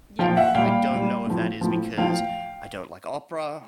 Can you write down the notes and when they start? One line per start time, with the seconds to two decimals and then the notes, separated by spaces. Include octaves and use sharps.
0.19 A#2 F3 F5 G5
0.37 E5 F#5
0.55 A#2 G3 F5 G5
0.90 A#2
0.95 G3
1.27 A2 F3
1.61 A2 F3
1.97 A2 F3 F5 G5